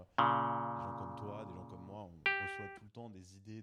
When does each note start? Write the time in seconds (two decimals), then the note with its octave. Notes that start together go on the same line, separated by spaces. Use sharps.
0.18 A#2 C#3
2.26 G4